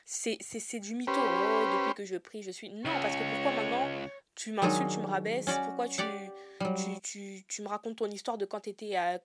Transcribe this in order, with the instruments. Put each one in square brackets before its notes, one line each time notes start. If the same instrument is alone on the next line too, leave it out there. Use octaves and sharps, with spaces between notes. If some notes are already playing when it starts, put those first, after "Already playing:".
[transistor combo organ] C#4 G4 B4 C5
[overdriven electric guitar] C#2 [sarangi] C#5
[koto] D#3 F#3 G#3 D4 D#4
C#4 F#4 D5
G4 D5 F#5
F#3 G3